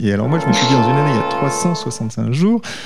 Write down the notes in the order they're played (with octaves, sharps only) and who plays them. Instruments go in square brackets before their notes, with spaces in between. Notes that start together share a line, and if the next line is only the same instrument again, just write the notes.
[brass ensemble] C#2 A#2 A3 C#4 F4 A4